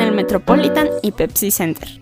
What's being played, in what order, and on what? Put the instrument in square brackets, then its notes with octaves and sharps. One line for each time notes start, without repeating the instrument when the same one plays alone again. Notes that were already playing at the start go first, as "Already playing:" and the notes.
Already playing: [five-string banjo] F#3 B3 D4
F#3 B3 D4